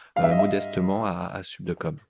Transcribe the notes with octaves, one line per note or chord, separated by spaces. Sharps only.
G2 F5
E5
D#5
E5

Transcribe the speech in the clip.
euh, modestement, à, à Subdecom.